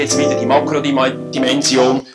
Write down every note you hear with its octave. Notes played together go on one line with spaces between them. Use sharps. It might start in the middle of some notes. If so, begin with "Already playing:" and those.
Already playing: A2
F#3 A3 C4 D5
D#3
F#3 B3
D#3 E5
E5
F#3 B3 F5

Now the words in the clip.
jetzt wieder die Makrodimension